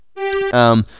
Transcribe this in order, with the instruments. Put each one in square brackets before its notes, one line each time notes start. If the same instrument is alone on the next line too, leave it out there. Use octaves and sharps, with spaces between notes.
[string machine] G4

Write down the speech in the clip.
Um,